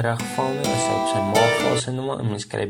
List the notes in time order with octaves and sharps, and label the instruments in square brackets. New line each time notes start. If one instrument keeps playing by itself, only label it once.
[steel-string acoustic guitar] B3
E4 G4
A4 A#4 D5 A#5
D4